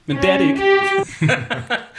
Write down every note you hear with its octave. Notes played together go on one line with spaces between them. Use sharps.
C#4
G4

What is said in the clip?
Men det er det ikke.